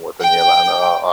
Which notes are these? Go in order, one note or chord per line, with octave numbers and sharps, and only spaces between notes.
G5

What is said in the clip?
volt nyilván a,